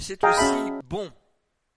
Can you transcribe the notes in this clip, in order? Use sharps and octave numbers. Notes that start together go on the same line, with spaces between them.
G#4 D#5 F5 G5 A#5
C#4 F#4 G#4 E5 A5 B5